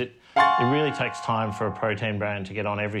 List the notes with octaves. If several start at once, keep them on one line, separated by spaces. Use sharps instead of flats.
F5 F#5 G#5 C6 C#6 A6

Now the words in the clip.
it it really takes time for a protein brand to get on every